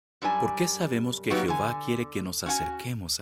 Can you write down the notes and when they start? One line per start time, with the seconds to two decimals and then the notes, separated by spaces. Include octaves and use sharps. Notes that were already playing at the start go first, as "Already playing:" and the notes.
0.22 F#2 G3 D4 G4 G#5
1.30 F#3 A#3 B3 D#4 F#4 G4
1.48 D3 G#5
2.46 C#4 F#4 F#5 G#5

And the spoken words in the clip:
¿por qué sabemos que Jehová quiere que nos acerquemos